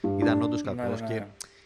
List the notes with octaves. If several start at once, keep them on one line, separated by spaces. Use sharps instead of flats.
G2
D4